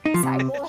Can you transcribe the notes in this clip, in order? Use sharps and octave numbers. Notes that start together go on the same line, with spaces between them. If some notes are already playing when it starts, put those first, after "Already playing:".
D#4
F3
C3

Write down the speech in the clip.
Sai correndo.